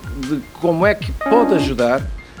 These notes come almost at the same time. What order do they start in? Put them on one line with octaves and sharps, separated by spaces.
D#5 C#4 F4 D4